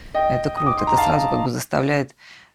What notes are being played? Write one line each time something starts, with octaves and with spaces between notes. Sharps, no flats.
D#5 G5
D#6
D6
C6
A#5
F5 A5